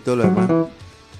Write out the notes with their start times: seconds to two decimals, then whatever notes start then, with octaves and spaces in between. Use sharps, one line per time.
0.24 F#3
0.37 F#3
0.49 E3